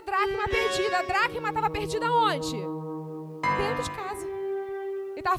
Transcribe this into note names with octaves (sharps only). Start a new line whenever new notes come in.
G4
F#4 C#5
D#3
G1 B5 C7
G4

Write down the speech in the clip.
dracma perdida. A dracma estava perdida onde? Dentro de casa. Ele estava